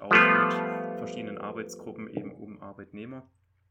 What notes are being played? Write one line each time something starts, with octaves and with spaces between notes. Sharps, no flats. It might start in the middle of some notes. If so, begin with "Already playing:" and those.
F3 G3 A3 B3 F4